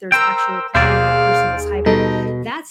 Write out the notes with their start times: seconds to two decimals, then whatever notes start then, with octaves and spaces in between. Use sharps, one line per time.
0.12 A#4 C5 G5 A#5 E6
0.75 D#2 B2 G#4 C5 D5 F5
1.86 B2 G3 D#4 A4